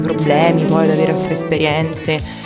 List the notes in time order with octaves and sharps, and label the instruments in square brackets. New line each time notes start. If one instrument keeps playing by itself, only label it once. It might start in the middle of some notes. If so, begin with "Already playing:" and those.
Already playing: [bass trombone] A2 [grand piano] D#3 E3 A3 E4 A4
[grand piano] A3 A4
[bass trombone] F#3
[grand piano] C4 C5
[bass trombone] G3
F#3
E3
D#3